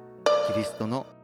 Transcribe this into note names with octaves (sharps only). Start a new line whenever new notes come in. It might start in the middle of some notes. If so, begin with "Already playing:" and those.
D5